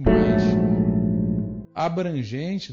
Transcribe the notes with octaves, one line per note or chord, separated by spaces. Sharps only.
A#1 G#2 F#3 A3